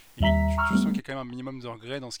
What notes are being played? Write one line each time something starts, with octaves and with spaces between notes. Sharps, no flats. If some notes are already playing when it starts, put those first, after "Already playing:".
D#2 G3 E5 A#5 B6
A#5 C#6 E6 F6
G3 A3 B3